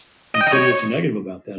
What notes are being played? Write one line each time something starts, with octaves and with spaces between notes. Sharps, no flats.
D#5
G5
D#5
C#5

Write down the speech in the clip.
insidious or negative about that.